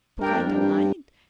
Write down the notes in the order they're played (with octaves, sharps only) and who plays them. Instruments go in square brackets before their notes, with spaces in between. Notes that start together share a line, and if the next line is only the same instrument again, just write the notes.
[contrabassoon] G2 [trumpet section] D4 A#4 G5
[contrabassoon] F2
G2
G2